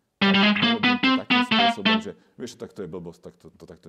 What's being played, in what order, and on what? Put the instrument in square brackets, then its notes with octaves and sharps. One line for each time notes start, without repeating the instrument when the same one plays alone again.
[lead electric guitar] G3
G3
G#3
A#3
B3
C4
B3
A3
A#3
A3